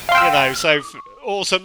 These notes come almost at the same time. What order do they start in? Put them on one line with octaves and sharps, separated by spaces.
F5 C6 G5 E6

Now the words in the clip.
You know, so f- awesome.